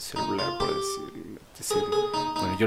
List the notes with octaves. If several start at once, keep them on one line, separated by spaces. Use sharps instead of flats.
D#4
F4
G4
G#4
G#4
D#4
D#4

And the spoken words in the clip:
celular, por decirlo. decirlo. Bueno, yo